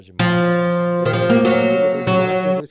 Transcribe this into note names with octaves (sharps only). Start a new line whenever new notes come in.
F3
D#3
F3
A#3
F#3
F#3